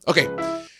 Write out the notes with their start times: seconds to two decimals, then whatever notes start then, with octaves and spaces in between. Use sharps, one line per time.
0.18 C#2 C#3 F3 B4
0.38 E4 E5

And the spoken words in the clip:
Ok.